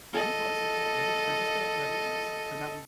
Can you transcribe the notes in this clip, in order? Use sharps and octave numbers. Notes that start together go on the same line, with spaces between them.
A4 D#5